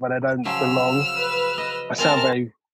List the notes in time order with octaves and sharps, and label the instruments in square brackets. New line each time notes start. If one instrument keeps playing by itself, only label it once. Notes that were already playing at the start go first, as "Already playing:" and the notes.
[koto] C#3 F3 F#3 [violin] E6 F6
[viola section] B4
[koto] D#5
[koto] G#3 C4 [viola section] A#4 A5 [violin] F6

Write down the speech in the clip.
that I don't belong. I sound very